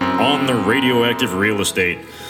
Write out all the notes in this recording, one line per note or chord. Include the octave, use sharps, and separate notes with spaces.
F#2 C4